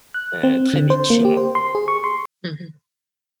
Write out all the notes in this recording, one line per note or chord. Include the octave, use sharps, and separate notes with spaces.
F#6
C4
D3
C5
A#3
G4
C5
C6
G#4
C#6
C6